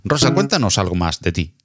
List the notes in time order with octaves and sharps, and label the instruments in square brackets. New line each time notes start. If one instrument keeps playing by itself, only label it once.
[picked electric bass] C#3 E3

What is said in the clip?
Rosa, cuéntanos algo más de ti.